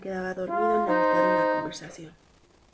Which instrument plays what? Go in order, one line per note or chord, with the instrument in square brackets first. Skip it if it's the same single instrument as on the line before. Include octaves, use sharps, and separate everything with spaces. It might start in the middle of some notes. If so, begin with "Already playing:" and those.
[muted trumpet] F4
[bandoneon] D#4 [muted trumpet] C5